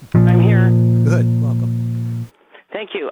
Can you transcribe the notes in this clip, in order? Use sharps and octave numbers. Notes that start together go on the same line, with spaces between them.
A#2 F3